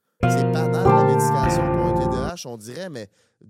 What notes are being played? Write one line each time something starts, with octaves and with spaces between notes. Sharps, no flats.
B2 F3 A#4 F5
A#2 D3 A3 G4 C5 A5
A1 F#2 F3